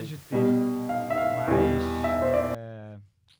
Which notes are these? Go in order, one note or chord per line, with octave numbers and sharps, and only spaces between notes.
B2 G3
F5
E5
F5
E2 B2 G3
E5
C5
D5